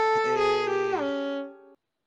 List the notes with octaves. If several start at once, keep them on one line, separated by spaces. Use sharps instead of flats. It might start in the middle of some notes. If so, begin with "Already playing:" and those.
Already playing: A4
G#4
G4
C#4